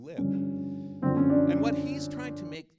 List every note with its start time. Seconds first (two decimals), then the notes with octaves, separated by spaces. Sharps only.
0.18 G2 D3 F3 C#4
1.02 F#2 D3 F3 C4
1.17 C#4
1.30 D4